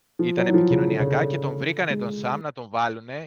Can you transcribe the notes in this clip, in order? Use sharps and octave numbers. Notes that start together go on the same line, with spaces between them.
F3
F#3
E3
F3
C#3
D3
C#3
D3
D3
G#3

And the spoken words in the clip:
ήταν επικοινωνιακά και τον βρήκανε τον Σαμ να τον βάλουνε.